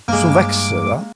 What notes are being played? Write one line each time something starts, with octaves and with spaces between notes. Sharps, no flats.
G2 G#3 A#3 D6